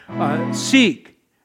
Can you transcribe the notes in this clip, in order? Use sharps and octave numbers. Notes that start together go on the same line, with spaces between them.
B2 G#3 C#4 E4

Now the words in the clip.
Uh, seek,